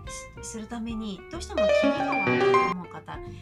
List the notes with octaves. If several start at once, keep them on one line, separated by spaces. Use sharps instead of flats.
D#5
D5
C#4
G5
D7
B2
G4
C6